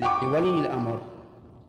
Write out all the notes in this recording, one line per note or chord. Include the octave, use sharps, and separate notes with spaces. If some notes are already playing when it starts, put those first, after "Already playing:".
F#5 G5 C#6 D6